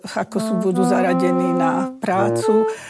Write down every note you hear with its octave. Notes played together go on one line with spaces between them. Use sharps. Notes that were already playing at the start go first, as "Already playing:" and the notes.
A3
B3
C4
A#2
A4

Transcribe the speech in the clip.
ako sú budú zaradení na prácu